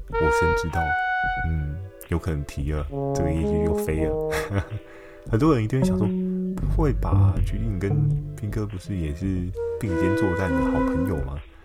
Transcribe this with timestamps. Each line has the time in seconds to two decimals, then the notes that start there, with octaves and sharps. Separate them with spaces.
0.13 A#4
0.75 F#5
2.91 C#3
3.42 G#3
3.98 D#3
5.82 F#3
6.63 G1
7.12 G2
7.36 E1
7.90 D3
9.55 A#4
9.87 E4 B4
10.47 C4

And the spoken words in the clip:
我深知道，嗯，有可能提了，这个业绩又飞了。很多人一定会想说，不会吧？决定跟皮哥不是也是并肩作战的好朋友吗？